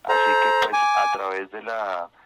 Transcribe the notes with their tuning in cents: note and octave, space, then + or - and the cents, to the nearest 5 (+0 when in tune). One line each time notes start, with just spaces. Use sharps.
A4 -25 C5 +0 A#5 +15
G#5 +0 D6 -5